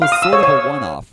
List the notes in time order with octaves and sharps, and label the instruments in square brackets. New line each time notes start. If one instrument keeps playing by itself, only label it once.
[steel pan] F5
D#6
E6
C#5
C#5